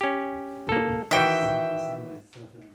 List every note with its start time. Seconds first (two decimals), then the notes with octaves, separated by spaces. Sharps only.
0.01 C#4 G4
0.69 A#3 A4
1.11 D#3 E3 F#4 E5 G5